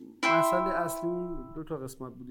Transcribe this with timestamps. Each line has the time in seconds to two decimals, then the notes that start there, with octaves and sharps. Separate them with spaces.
0.23 E4 E5 G5 C6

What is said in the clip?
مسئله اصلی اون دو تا قسمت بود